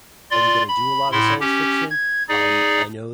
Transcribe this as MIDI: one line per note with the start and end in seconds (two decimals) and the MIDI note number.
0.31 0.63 65
0.31 0.63 74
0.31 0.63 84
0.69 1.08 83
1.11 1.34 45
1.11 1.34 64
1.11 1.34 84
1.41 1.84 61
1.41 1.84 67
1.90 2.23 92
2.29 2.82 63
2.29 2.82 68
2.29 2.82 74